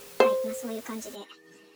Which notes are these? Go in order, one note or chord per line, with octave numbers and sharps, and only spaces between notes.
C5